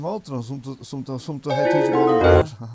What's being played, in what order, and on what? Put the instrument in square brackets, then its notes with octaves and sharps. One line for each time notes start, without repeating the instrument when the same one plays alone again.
[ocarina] C5 [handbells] D5 G#5
[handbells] E4 F4
[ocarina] G#4
[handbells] D#4 F#5 C6 [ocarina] A4
[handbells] F5 D#6
[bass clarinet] F2 [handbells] F#4 C5 [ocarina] A#4